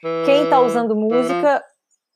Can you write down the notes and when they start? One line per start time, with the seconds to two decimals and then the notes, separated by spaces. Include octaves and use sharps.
0.04 E3
1.11 E3
1.29 F3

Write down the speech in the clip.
Quem está usando música,